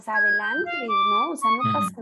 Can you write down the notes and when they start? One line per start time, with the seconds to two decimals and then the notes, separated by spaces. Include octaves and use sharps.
0.14 G#6
0.41 G6
0.65 F5
0.88 D6
1.42 C#6
1.60 D#6